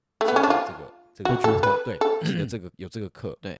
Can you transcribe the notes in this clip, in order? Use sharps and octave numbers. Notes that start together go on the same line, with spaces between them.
A3
B3
C#4
D4
F4
F#4
A4
B4
A4